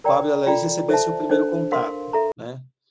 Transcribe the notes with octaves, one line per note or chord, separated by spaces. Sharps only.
A#4 D5 G5 A#5
F4 A4 D5 G5 A#5
A4 C5 E5 A5
D4 A4 C5
A#4 F5 C6
A4 E5 A#5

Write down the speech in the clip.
Pablo e a Laís recebessem o primeiro contato, né?